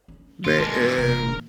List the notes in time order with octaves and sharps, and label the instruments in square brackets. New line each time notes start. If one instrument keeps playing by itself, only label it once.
[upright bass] C#4
[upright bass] D3 [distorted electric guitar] F4
[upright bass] D3 [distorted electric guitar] G#3 D4
[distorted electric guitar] G2 E3
[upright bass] E1 C3 [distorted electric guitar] A#4